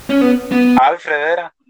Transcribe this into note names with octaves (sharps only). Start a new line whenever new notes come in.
C#4
B3
B3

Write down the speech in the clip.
Alfred era.